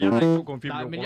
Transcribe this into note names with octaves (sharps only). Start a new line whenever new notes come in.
G2
A#2
E3